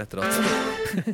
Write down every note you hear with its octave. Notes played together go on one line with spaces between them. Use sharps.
G3 A3 C4 A4 A6